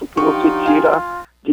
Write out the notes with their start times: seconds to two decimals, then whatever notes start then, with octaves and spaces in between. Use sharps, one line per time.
0.17 F3 D4 D#4 F4 G4 F#5 G5 C#6
0.66 F5 G#5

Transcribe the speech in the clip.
o que você tira de